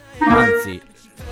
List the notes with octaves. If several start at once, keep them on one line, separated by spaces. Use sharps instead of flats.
D#4
A#3
A#4